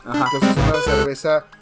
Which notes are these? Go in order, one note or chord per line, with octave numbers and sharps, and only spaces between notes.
D4
B5
G3 G#3 C4
A#1 A2 C#3
B4
C#2 A4 F#6